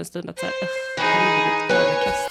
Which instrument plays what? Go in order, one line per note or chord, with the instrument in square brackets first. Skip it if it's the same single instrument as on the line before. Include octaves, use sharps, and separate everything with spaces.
[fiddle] C5
[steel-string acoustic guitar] E3 [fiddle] D#4 G#4
[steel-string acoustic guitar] B4 G#5 [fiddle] C#5